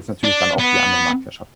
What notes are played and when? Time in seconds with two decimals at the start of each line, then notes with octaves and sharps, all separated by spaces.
0.24 D4
0.58 B3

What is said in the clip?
es natürlich dann auch die andere Marktherrschaft